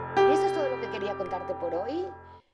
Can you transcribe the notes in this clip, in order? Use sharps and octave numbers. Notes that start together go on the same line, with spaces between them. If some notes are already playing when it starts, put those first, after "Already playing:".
Already playing: F1 F2
G4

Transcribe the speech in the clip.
Y esto es todo lo que quería contarte por hoy.